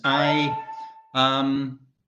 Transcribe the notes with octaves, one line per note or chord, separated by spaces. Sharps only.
F6
A#5
D#5
A5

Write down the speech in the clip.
I um,